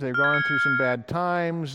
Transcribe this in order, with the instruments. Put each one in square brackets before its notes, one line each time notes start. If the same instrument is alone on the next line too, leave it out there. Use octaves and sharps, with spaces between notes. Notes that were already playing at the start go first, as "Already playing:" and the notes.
[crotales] F6
G#6
C#7